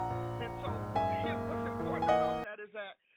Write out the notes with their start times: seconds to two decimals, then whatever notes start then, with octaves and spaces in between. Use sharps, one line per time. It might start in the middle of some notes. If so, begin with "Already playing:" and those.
Already playing: A#1 F#5 A#5
0.10 A#1
0.39 A#1
0.67 G#2
0.95 F#2 E5 G#5
1.24 A#3
1.52 A#3
1.80 E3
2.02 G#5
2.08 A#3 D#5 F#5